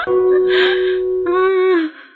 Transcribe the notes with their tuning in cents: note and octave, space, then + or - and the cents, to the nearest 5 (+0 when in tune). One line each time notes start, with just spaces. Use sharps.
F#4 +0 B4 -5